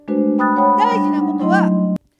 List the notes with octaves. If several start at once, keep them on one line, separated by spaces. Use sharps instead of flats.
G#3 A3 D4 F#4 B4 C5
G5 B5 D#6 F#6 A6
C#5 F#5 G5 B5 D#6
G3 D4
D#4 F#5
F#3 A3 E4 D#5 C6